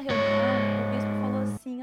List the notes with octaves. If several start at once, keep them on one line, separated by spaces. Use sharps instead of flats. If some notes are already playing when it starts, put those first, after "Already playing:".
G#2 C#5